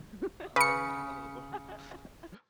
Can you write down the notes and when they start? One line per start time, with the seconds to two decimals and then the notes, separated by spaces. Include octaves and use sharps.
0.56 C#3 B4 C#7